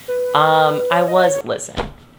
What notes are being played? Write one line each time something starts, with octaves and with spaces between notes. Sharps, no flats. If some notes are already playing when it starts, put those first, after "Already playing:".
B4
C#5
D#5
C#5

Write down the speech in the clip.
Um, I was, listen,